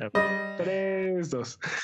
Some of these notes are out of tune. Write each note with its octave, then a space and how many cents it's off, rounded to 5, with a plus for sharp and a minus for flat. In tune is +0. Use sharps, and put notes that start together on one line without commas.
G3 +0 D#5 +0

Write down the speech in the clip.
3, 2.